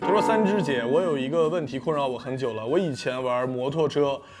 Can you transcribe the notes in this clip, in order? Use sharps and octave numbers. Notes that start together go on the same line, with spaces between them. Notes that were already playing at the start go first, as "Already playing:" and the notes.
D3 A#3 B3